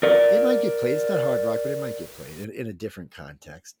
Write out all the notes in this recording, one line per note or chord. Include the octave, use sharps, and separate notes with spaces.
A#4 D5